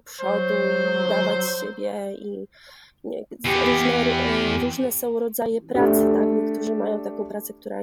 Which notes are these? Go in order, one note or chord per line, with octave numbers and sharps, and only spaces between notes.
F#3 C5
E2 G4
G4
A3 D4 G4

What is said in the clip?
przodu i dawać siebie i różne, różne są rodzaje pracy, tak? Niektórzy mają taką pracę, która